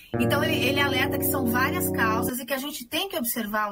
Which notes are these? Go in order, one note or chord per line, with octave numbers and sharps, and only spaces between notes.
F#2 A#2 D#3 F#3